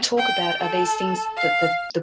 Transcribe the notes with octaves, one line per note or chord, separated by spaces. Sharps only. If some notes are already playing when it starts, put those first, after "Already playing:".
G5
A4
F5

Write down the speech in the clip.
to talk about are these things that the, the